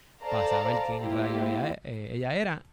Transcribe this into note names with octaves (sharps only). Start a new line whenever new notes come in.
A4 C5 D5 F5 A5 A#5
A#3 E4 F4 G4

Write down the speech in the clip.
para saber quién rayo ella, eh, ella era.